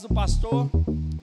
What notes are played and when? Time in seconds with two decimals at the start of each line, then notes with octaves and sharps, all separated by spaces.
0.10 B1
0.28 D1
0.52 C#3
0.74 E2
0.87 D#2